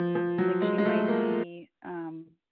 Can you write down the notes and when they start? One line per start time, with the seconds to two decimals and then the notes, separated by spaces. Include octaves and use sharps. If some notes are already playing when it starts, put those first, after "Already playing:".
Already playing: F3
0.15 F3
0.38 F#3
0.62 G#3
0.78 G#3
0.85 A3
1.08 A#3